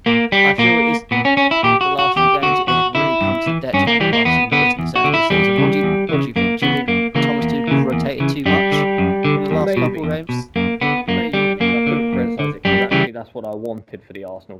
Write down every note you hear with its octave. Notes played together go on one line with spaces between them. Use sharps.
A#2 A#3
G3
A#2 A#3
A#2 B3
C#4
C#4
E4
A#2 G4
F#4
F#4
E2 G4
D3 F#4
E2 F#4
D3 E4
G2
E3
G2 C#4
A#3
E3 G3
A#3
E2 B3
D3 B3
E2
F#4
D3
E4
E2 G3
C#3 E3
E2
C#3 E3
F#2 A#3
C#3 E3 B3
F#2 A#3
C#3 E3 A#3
E2
C#3 E3
E2
C#3 E3
F#2 G3
D3
F#2
D3
E2
B2
E2
B2
F#2 A#3
D3 B3
F#2 A#3
D3 G3
F#2 A#3
D3
F#2
D3
F#2 G3
C#3 E3 G3